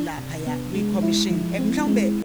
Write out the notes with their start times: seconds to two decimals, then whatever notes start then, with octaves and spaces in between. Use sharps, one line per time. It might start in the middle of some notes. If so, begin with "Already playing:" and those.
Already playing: D4
0.18 C3
0.46 B3
0.75 G#3
1.03 E4
1.30 F3
1.59 C4
1.87 G#3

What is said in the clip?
lapha ya kwi commission Eh, mhlawumbe